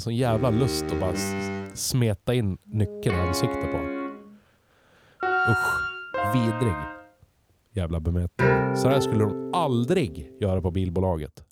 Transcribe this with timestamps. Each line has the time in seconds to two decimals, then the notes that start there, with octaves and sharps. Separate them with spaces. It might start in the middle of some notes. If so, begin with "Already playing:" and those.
0.22 D#2
1.13 G2
2.66 G#3
3.10 C#4 F4 F#4
5.23 F#4 F6
6.14 D#4 C5 F5
8.39 C3 G3 A4 A#4
8.91 A4